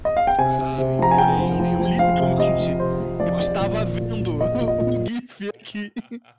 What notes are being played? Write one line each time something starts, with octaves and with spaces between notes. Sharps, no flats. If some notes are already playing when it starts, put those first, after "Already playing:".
D#5
F5
G5
C3 G#5
C3
C3
F3 A#5
G#5
C3 G5
F3
F3
F3
F3 F5
C3
F3 D#5
F3
C3 C5
F3
F3 D5
F3 D5
A#2
A#2
A#2
A#2
A#2 D#5
A#2
D#5
A#2